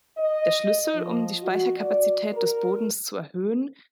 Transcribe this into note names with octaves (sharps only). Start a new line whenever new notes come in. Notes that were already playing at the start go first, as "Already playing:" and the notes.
D#5
F3
F#4
D5
A#4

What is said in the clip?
Der Schlüssel, um die Speicherkapazität des Bodens zu erhöhen,